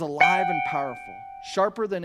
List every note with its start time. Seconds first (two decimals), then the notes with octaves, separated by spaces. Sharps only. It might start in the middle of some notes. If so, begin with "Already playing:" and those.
0.21 F#5 G5